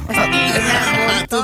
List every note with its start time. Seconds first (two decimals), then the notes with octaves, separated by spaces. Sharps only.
0.14 C3 E3 G4
0.32 F4
0.50 A3
0.68 B3
0.86 C3 E3 D4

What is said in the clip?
Ezt így nem mondtam.